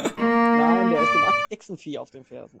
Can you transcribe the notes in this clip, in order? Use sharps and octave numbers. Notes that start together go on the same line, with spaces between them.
A#3
D5